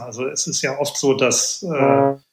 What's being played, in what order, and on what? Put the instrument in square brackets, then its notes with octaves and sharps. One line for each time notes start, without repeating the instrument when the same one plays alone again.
[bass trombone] C#3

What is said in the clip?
Also es ist ja oft so, dass äh,